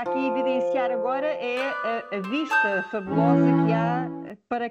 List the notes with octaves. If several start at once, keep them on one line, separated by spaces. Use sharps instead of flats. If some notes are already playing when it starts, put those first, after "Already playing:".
F3
B3 D5 F#6
C4
C#5 A5 D#6 G6
E3 C#4